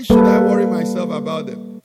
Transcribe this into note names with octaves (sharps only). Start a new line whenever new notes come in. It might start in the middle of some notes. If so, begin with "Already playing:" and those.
G3 A#3 A4 B4